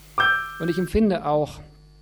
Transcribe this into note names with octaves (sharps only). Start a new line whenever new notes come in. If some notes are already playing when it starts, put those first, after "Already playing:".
D6 E6 G6